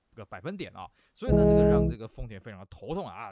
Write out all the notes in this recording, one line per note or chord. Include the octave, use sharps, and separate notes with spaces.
C2 E3 G#3